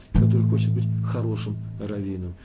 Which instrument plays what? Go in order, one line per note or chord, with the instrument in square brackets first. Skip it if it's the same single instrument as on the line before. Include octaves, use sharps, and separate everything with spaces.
[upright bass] A2 E3